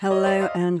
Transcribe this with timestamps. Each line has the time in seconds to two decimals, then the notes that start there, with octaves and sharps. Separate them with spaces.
0.11 C#5 D#5
0.26 D5 E5
0.41 D#5 F5